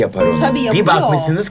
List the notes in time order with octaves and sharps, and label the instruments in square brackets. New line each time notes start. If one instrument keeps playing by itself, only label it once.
[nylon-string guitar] A#3 C5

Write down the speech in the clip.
yapar onu. Tabii bir yapıyor. bakmışsınız